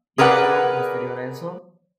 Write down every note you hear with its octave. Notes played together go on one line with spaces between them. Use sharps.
G#4 A#4 B4 D5 F#5